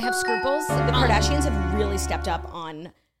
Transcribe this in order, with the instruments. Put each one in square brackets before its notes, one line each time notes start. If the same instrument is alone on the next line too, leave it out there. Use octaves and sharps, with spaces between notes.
[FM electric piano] F#4 [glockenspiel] F#6
[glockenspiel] A5 A#6
[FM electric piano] D2 D5 [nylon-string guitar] C#3 D4 F5 [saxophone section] F4 F#4